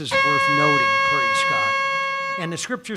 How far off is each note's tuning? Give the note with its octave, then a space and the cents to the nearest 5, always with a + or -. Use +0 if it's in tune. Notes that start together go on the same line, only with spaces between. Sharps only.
C#5 -25